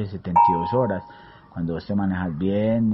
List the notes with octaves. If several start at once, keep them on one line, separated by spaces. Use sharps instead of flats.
G#5 A#5 B5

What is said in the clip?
de 72 horas. Cuando vos te manejas bien